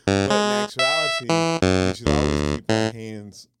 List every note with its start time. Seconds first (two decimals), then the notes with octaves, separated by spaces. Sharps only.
0.07 G2
0.30 G#3
0.79 E5
1.29 E3
1.62 F#2
2.06 D2
2.69 A2